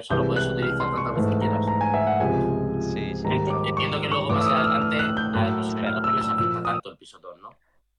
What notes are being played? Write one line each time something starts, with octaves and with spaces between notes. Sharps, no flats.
C2 C3 E3 G#3 G6
F#6
F6
C6
C#6
G#2 E3 A3
A#5
A#5
G#5
E5
F#5
C#2 C3 F3 G#3 G#5
G#2 D#3 G3 A#3 A#5
D6
C#6
C#6
A2 E3 A3 D6
E6
D#6
F6
E6
F6
F#6
G6
A2 F#3 A#3 F#6
F6
E6
E6
A#2 F3 A#3 E6
D#6